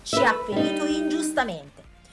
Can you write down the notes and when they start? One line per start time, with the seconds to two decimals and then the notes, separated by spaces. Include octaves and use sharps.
0.13 B4 E5
0.52 G3 D#4